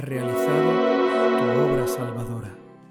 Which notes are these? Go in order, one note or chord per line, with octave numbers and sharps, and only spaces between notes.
A#3 C#4 F#4 B4 C5 E5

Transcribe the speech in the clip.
realizado tu obra salvadora.